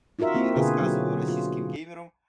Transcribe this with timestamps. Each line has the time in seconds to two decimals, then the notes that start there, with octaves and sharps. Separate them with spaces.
0.19 D#4 F4 F#4 A#4 E5
0.34 A#3 C4 E4
0.56 B2 D3 F4 G#4 B4
0.81 F#3
1.28 F4